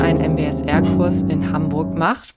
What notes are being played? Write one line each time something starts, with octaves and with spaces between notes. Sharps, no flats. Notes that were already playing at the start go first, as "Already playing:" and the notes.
Already playing: D#2 C#3 E3 G#3 C4
G#1 F#2 D#3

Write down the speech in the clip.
einen MBSR-Kurs in Hamburg macht,